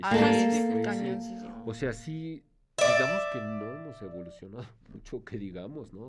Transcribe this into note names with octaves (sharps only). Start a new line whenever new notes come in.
A#3 A4
D5 E5